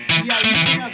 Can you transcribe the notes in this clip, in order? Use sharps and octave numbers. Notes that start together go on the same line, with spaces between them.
E3
A3
E3
E3